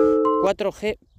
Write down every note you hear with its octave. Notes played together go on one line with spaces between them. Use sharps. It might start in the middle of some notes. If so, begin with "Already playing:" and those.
Already playing: D#4 A4 C5 E6
C6